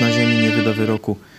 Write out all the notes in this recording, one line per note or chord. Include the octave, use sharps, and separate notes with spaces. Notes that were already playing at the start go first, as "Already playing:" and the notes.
Already playing: D4